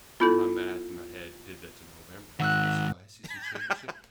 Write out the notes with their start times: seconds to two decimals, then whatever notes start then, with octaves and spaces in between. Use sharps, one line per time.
0.20 B3 E4 F4 A4 B5 G6
2.39 G#2 D#3 F#5 E6 F#6